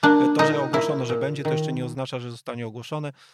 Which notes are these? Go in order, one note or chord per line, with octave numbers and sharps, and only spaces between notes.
A#3 D4
A#2 D#4
A#3 E4
A#2
D#3